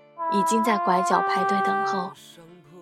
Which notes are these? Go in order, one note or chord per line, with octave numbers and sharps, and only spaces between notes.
E4
F4
G4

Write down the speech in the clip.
已经在拐角排队等候。